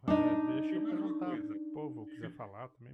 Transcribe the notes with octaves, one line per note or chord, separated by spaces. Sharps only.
D4 D#4